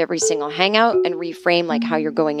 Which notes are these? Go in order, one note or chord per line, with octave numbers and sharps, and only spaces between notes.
A4
F#4
A#3